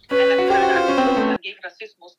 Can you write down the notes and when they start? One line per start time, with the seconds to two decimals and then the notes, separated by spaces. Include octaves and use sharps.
0.11 C#4 B4
0.38 F#4
0.50 G4 C5
0.62 F#4
0.76 F4
0.88 C#4
0.98 C4
1.07 B3
1.16 A3